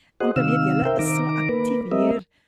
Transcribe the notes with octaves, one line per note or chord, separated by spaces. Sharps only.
F#4 G#4 C5 D#5 F#5
C3 D#3 F5 E6
A#4 C5 E5 G5
D#3 A#5 D6
A#3 B4
G3 C4 A#4 D#5 E5